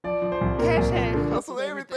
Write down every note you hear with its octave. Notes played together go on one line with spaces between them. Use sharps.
F3 D5
F3
C5
C2
A#2 A#4
C2
F3
D3